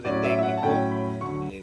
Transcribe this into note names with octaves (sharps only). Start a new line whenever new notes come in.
A2 F#3 C#4 D5
E5
E5
F#5
A5
A2 F#3 C#4 G5
B5
D2 D3 F#3 C#6